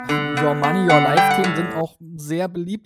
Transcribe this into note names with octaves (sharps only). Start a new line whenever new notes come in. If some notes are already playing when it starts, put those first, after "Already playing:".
Already playing: B3
D3
B3
B3
D3 F#5
G3 G5
F#5
A2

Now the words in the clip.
Your Money, Your Life Themen sind auch sehr beliebt.